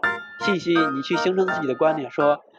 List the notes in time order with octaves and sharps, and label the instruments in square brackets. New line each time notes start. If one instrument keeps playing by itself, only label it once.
[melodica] F4 A#4 F5 [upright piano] F6 A6
[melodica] F4 A#4 F5
[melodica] A#3 D#4 A#4 [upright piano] D#6 G6
[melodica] A#3 D#4 A#4
[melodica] A3 C4 D#4 [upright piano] F6 A6
[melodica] A3 C4 D#4
[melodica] C5 [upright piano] D6 F6